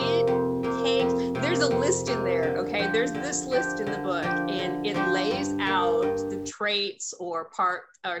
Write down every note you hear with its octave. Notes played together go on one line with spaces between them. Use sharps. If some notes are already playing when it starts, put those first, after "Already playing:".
Already playing: F2 C3 A#3
F2
C3 A#3
F2
C3 A#3
F2
C3 A#3
D3
F3 D4 G4
D3
F3 D4 G4
D3
F3 D4 G4
D3
F3 D4 G4
G2
G3 A#3
G2